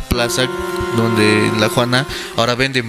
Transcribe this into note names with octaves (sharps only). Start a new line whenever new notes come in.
F#3 F4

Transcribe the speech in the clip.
plaza, donde en la Juana, ahora venden